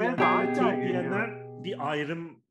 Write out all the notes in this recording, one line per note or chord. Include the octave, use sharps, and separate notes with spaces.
B2 G4 G#4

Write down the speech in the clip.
diyenlerle tape diyenler bir ayrım